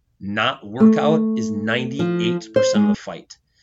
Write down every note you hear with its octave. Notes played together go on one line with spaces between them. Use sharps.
A3
F3
C5
G#3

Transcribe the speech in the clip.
not workout, is 98% of the fight.